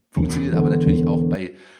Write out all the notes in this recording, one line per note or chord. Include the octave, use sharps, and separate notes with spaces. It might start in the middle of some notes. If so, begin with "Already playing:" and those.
E1
E2 D3
E1